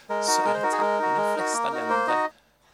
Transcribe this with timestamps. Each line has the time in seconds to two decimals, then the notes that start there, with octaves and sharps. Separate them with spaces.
0.09 G#3 A#4
0.28 D#4 F#4
0.45 G#3 A#4
0.54 C5
0.63 D#4 F#4 A#4
0.72 G#4
0.81 G#3 A#4
0.99 D#4 F#4
1.17 G#3
1.36 D#4 F#4
1.54 A#3
1.72 D#4 F#4
1.89 A#3 C5
2.07 D#4 F#4 D#5